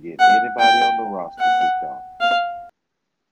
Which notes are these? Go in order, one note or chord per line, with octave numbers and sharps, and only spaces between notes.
F#5
G5
F#5
F5